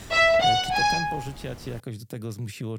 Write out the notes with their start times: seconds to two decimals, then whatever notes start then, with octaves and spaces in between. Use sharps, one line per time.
0.12 E5
0.43 F#5
0.74 G#5